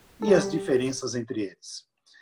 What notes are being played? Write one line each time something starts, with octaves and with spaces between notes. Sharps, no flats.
A4
G3
G4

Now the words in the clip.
e as diferenças entre eles.